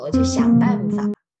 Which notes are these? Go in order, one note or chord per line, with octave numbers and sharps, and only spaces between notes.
F2 C4
A#3
C3 F3
G#3
G#3